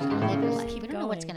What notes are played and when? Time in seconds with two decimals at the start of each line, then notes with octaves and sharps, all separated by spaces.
0.01 C#3
0.11 G#2
0.21 A2
0.32 C#3
0.42 A#3